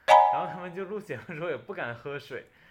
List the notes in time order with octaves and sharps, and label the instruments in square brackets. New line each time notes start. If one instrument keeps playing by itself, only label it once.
[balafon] C#5 D#5 F#5 G#5 A#5 B5